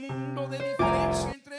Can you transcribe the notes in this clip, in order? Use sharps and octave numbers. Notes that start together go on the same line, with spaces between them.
C3
C5 C#5
F1 C2 F3 E5 G#5 A#5 D6